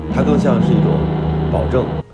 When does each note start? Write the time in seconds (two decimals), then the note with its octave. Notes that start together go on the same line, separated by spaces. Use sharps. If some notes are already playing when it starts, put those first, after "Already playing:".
Already playing: D#2
0.10 G#3
0.15 C#3 F#3 A#3
0.37 C#3 F3 G#3
0.59 D#2 D#3 F#3
0.82 D#2
1.05 D#2
1.27 D#2
1.50 C#3
1.73 D#2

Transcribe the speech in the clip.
它更像是一种保证，